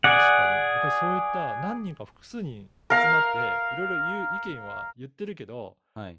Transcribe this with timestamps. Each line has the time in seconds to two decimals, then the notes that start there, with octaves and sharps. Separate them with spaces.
0.04 G#4 D5 F#5
2.90 A#4 F5 A#5